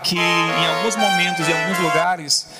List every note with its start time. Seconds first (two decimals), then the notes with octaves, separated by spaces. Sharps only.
0.16 A4 A#4 D#5 G#5 C6
0.47 B3 F4 A4 A#4 C#5 F5
0.98 G5
1.40 D4 A4 B4 E5
1.71 C#5 F5 C6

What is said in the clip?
que em alguns momentos, em alguns lugares,